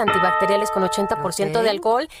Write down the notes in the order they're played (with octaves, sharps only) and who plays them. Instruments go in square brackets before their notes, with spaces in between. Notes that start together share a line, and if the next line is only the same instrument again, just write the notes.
[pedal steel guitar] A4 D#5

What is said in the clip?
antibacteriales con 80% de alcohol.